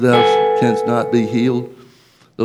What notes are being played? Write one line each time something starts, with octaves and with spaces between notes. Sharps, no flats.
A4 B4 F#5 G#5